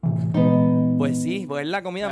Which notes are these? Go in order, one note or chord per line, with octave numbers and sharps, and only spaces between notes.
A2 C3 E3
A#2 E3 G#3 B3 D#4